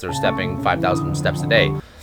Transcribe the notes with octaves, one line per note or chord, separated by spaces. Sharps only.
C#3 A5
A3 C#6
C#3
C#3
E3
D3 D#6
F2
F2
D3
G3 C#6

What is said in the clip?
they're stepping 5,000 steps a day.